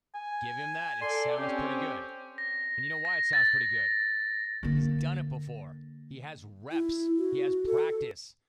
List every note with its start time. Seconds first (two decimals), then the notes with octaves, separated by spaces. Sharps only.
0.15 G#5
1.02 A4 D5 C6
1.38 C4 C#4 G4
2.38 A#6
3.05 A#6
3.33 A6
4.63 D3 A#3
6.72 E4
7.18 F#4
7.67 A4